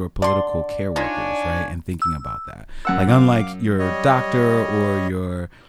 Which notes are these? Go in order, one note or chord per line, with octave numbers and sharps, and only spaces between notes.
D3 D5 C6
D4 D#4 F4 C#5 G#5
E6
F#2 F#5 E6
F5 D6
G3 C#5 D#5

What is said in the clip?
or political care workers right and thinking about that like unlike your doctor or your